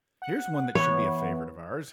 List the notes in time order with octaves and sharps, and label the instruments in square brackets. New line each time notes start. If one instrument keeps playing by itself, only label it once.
[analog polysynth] F#5
[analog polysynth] E3 B3 [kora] C#5